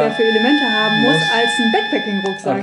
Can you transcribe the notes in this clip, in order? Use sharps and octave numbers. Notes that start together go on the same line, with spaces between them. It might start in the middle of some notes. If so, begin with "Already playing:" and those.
G#5 A6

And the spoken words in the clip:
der für Elemente haben muss, muss als ein Backpacking-Rucksack.